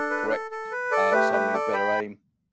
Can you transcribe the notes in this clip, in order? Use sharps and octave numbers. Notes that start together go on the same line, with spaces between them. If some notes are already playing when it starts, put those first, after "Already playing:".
Already playing: D4 A4
B4
A4
A4
B4
A4 D5
A3 G4 B4
B4
A4 D5
G5 B5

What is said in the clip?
correct. Uh, some need better aim.